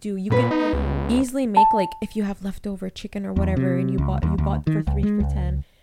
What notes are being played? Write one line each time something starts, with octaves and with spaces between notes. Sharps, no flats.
A#2 B3 B4
D#4
C#2
A5
E2
C3
C#2
D#2
D2
D#3
C#2
G#3
C#2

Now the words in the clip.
do. You can yeah, easily make like if you have leftover chicken or whatever and you bought you bought for 3 for 10